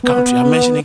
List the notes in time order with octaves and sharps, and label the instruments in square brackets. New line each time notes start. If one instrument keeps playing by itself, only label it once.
[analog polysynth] B3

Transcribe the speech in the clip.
country. I'm mentioning